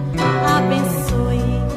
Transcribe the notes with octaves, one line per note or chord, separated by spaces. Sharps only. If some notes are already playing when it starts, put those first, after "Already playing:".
C3 F#4 B5